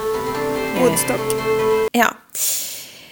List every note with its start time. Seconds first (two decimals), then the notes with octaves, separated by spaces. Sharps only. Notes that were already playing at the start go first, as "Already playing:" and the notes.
Already playing: A3
0.14 C3 B3
0.26 C4
0.34 E3 D4
0.55 C3 C5
0.76 C3 B4
0.92 C3 C5 D5
1.18 A3
1.38 A3 C5
1.59 A3 B4
1.71 C5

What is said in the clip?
Eh. Woodstock. Ja.